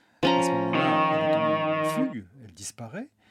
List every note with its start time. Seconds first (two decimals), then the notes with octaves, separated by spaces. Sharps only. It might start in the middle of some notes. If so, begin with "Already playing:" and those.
0.23 F3 C#4 A#5
0.74 D#3